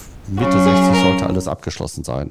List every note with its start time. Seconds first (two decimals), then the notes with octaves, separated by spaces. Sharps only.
0.37 C#3 F#3 C#4 F#4
0.66 G#4
0.93 A#4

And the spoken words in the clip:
Mitte 60 sollte alles abgeschlossen sein.